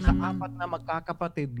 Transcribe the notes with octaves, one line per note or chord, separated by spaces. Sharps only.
A#2 C#4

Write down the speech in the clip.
sa apat na magkakapatid